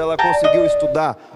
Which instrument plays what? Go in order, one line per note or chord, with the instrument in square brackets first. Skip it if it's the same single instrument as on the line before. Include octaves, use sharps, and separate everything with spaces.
[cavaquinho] G5 A5 A#5
[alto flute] D5
[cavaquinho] D#5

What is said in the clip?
ela conseguiu estudar